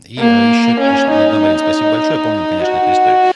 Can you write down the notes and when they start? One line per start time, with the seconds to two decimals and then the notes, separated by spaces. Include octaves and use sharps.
0.19 A#3
0.80 C#4
1.11 D#4
2.64 F#4